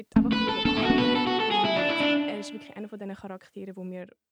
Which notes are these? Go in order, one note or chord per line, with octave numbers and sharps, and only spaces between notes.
A3 C#4
B4
A4
B3 D4 A4
E4
F#4
B3 D4
B4
A4
F#4
A4
G#4
E4
D4
E4
D4